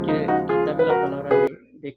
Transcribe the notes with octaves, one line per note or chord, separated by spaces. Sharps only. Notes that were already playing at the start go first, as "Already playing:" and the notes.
Already playing: D#2 C#3 F3 G#3
D#4
D#4 F#4
F4 G#4
B4
F#4 A#4
C#3 F#3 G#4 B4